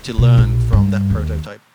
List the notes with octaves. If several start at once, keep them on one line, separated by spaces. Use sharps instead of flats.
B2
A#1
G2
D#2